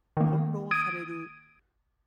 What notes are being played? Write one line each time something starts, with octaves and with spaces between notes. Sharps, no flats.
D#3 A#3
D#6 G#6 D7 D#7